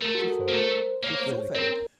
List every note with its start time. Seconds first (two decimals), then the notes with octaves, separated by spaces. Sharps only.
0.02 A3 A#4
0.15 F#4
0.27 A4
0.41 C5
0.48 A#3 A#4
0.53 A3 C5
1.04 A#3 C#5
1.13 C5
1.23 C#5
1.55 C4 A#4